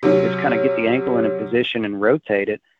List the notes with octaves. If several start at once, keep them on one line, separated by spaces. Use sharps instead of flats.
C3 F#3 C#4